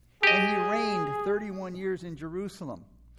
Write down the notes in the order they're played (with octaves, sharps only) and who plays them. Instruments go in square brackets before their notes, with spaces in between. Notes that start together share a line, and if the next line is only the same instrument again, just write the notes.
[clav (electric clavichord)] G4 D#5 [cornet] G#4